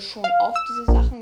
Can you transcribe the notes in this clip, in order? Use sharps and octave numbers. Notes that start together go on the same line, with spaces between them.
F5
E6
A#1